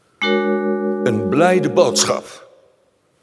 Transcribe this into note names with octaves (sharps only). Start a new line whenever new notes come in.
G#3 D4 F#4 A#4 C#5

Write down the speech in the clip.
Een blijde boodschap.